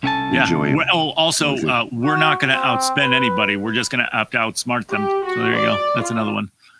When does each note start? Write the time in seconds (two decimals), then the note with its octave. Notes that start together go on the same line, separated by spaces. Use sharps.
0.03 C2 C#4 A4 F#5 G#5 A5
2.04 F#4
2.54 C4
3.01 B4
4.90 G4
5.25 F#4
5.55 D5
6.00 F4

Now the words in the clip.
Yeah. enjoy him We're- oh, also, Enjoy. uh, we're not going to outspend anybody. We're just going to opt outsmart them. So there you go. That's another one.